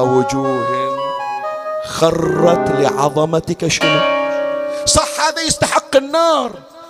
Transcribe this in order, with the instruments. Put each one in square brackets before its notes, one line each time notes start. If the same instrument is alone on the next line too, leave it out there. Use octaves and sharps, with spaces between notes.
[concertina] C#4
C#5
B5
G#5
D#5
D#5
[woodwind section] F#4 G4
[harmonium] C3 C4 G4 [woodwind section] G#3 D4
[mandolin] C#4 D#4 C#5 D5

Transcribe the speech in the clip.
وجوه خرت لعظمتك شنو؟ صح هذا يستحق النار